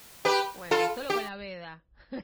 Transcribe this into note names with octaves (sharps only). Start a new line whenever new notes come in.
G4 B4
F4 A4
G4